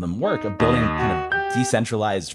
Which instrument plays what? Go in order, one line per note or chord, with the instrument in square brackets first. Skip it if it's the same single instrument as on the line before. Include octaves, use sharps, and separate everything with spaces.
[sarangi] D#4
[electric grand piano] D#2 [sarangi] D#5
[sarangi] F#4
[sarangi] G4 [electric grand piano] G6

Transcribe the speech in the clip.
them work, of building kind of decentralized